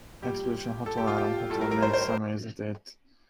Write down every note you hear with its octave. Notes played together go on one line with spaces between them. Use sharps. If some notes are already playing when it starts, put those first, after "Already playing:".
A#2 G3 G4
A4
G4
F4
G4
A2 G3 A4
A#4
A#4
C5
C5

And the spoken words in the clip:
Expedition 63-64 személyzetét